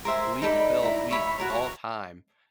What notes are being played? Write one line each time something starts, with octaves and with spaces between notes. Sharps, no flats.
A#4 C5 E5 G#5
D#4 A4 D5 B5
E4 A#5
C#5 E5 B5
F#4 A#4 C#5
C#5